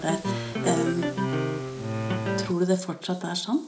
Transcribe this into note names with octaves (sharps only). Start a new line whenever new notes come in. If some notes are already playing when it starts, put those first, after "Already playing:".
G3
A#2 G3
C3 A3
A#3
A#3
C4
D4
C3 G3
D#3
A2
F#3
G3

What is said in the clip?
der, tror du det fortsatt er sånn?